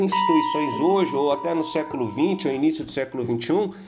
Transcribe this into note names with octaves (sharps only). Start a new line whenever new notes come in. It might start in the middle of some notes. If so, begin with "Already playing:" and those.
A#5 B5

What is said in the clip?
instituições hoje, ou até no século XX ou início do século XXI,